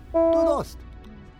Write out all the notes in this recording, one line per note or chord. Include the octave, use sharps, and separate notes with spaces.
E4